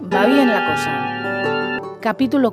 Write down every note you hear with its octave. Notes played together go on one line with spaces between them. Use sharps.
B3 G4 G#4 B4 G#5 A5 F6